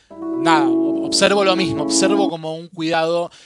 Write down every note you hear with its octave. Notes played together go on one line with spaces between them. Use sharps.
G2 E4
F#4
E4
E3 A3 C#4
G2
E3 A3 C#4
C#3 E4